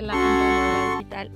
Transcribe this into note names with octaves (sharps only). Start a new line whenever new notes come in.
C#4 F#4 A4 C6 C#6